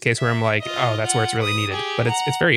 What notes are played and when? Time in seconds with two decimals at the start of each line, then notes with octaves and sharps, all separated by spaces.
0.17 E5
0.60 F4 D#5
1.02 F4 F#5
1.38 B4 D#6
1.69 G4 G#4
2.07 F#5 A#5